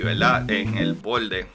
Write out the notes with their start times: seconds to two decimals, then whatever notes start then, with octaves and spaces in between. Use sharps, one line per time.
0.03 A2
0.18 E3 G3 C4
0.34 B2
0.49 A3 D4
0.64 A2
0.78 E3 B3 D4